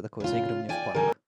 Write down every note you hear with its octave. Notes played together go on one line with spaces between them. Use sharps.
C#3 F4
D5 G5 G#5
D3 G3 A#4 G#5